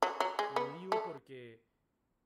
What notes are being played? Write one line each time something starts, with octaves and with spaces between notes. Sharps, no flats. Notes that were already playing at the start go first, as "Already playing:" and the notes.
F#3
F#3
G#3
B3
A3